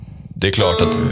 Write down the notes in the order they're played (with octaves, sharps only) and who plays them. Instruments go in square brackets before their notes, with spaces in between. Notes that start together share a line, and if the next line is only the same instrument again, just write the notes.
[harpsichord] A3
[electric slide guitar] C#3 A#3 G#4